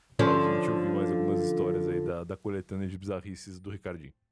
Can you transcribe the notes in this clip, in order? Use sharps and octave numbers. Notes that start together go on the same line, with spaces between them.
D3 F3 C#4